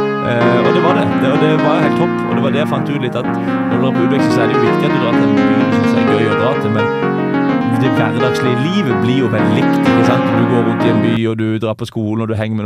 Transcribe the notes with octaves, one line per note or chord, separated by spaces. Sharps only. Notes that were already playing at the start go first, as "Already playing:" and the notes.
Already playing: C#3 G#3 G#4
C3 F#3 A#3 F4
G#4
A#2 F3 G#3 C#4
C4
D#3 G#3 C4
D#4
A#2 F3 A#3 F4
A#2 F#3 A#3
D#3 G#3
A#2 F#3 A#3 C#4
C4
C3 F#3 A#3
C4
D#3 A#3 D#4
F#4
G#4
G#4
D#3 F#3 A#3 F4
D#4
C#3 G#3 C#4
C4
D#3 A#3 C4
A#3
A#3
C4
D#3 A#3 G#4
A#4
C#3 G#3 G#4
A#4
C#3 F#3 A#3 F#4
D#4
C#4
D#3 A#3 C4
C4
C#4
D#4
D#3 A#3 A#4
G#4
A#2 G#3
C#3 F#3 A#3 F#4
C#3 F3 A#3 D#4
C#4
A#2 F#3 A#3 C4
C#4
C4
A#2 F3 A#3 C#4
C3 F3 G#3 D#4